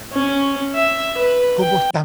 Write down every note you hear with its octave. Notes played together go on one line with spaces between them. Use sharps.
C#4
E5
B4
G5